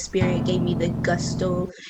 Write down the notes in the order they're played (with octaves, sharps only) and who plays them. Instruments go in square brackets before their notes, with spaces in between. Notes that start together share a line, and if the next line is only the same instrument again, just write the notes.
[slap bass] E2 B2 D3 A3